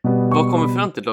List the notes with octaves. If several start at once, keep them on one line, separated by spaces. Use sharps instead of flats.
B2 G3 B3
C#6
B5